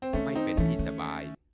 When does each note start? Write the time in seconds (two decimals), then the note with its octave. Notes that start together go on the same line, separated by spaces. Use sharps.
0.02 C4
0.13 D#3 A3 C#4
0.35 C4 D#4
0.57 E3 A3 C#4
0.79 D#3